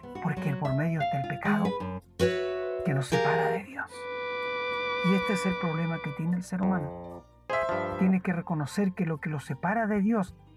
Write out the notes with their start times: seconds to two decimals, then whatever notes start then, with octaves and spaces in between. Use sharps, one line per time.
0.03 B3
0.15 F#4
0.37 F#3
0.65 E5
1.00 F5
1.24 F4
1.45 G#3
1.65 B4
1.80 F#2
2.19 F#4 B4 C#5 E5
3.12 G4 G#4 A#4 F5
3.96 B4 D6
6.63 F2
7.50 G#4 C5 E5
7.69 G2 F3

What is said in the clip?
Porque por medio está el pecado que nos separa de Dios. Y este es el problema que tiene el ser humano. Tiene que reconocer que lo que lo separa de Dios